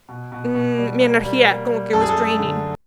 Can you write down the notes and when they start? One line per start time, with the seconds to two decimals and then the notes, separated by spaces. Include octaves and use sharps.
0.09 B2
0.32 B2
0.55 B2
0.78 G3
1.01 A#3
1.24 G3
1.47 A#3
1.71 G3
1.93 F#2 A4
2.01 G#4
2.09 A4
2.16 A3
2.39 D3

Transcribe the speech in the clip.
mm, mi energía, como que was draining.